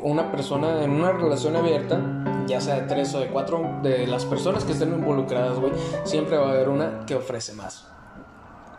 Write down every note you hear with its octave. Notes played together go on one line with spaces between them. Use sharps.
A5
G3 G5
B2 A5
G3 B5
C#6
B5
B2
G3 B5
C#3
G3 A5
C#3
F#5
E3 G5
G3
D5
E5
C#3 F#5
C#3
B4
G3 A4
C#3
G3 E5
C#3
C#5
E3 B4
D5
G3
D5
C#5
A2 C#5
A2 C#5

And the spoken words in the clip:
Una persona en una relación abierta, ya sea de tres o de cuatro, de las personas que estén involucradas, güey, siempre va a haber una que ofrece más.